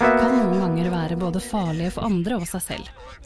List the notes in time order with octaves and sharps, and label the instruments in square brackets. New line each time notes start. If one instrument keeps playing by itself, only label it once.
[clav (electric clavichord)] A#3 B3 F#4 E5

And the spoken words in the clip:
kan noen ganger være både farlige for andre og seg selv.